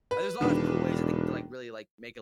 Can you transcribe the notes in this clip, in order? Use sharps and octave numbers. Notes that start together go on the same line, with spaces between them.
B4
E1 D#3 D4 B4